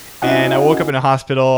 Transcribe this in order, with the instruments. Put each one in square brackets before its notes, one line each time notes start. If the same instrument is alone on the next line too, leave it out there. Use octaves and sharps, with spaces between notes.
[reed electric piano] C#4 E4 F#4 D#5 F#5 G#5